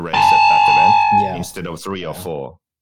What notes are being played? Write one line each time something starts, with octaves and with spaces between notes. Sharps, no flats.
G#5 A5